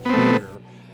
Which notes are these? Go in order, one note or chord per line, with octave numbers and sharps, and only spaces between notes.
B2 A3 B3 C4